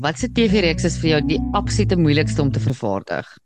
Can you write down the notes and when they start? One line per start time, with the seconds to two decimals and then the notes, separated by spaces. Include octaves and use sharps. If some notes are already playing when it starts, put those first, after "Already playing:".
Already playing: B2
0.19 B1
0.36 E3
0.48 B1 F#3
0.77 B2
1.06 B1 B3
1.21 C#4
1.35 B1 B3
1.65 A2
1.93 A2
2.23 A1 A3
2.52 A2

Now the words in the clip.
Wat se TV reeks is vir jou die absolute moeilikste om te vervaardig?